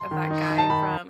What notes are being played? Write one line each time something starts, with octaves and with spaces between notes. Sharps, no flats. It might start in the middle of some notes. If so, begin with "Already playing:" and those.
Already playing: C6
D#3
D#4
D#4
A5
D#3 B5